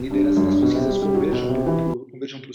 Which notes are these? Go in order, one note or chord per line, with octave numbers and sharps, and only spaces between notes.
G2
G2
F#2
G2
B2
C3
G3
G3
F#3
B2
C3
E3